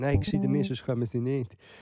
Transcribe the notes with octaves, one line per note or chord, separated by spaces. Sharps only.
G2
D3
G#3
G3